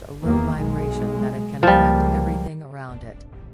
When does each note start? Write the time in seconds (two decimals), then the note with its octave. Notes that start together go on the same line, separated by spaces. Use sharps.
0.22 E2 D#3 A#3
0.58 B1 G#3
1.63 C#2 F3 G3 A#3